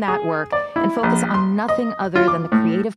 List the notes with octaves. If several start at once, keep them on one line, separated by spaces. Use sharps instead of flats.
G#4
D5
E4
A#1
C6
D#5
F4
D6
A2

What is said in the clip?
that work and focus on nothing other than the creative